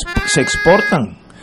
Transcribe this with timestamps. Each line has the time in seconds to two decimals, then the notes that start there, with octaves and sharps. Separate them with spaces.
0.06 F4
0.15 G4
0.24 G#4
0.40 G#4